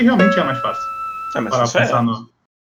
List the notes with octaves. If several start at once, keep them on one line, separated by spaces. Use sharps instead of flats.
C#5 E6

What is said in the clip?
E realmente é mais fácil. Ah, mas Para é pensar no,